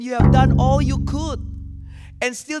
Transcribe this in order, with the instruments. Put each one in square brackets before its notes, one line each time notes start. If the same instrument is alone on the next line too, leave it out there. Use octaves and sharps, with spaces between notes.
[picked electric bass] F#1 C#2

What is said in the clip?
you have done all you could and still